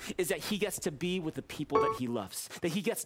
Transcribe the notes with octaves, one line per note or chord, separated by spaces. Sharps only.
A4 C#6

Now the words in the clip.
is that He gets to be with the people that He loves, that He gets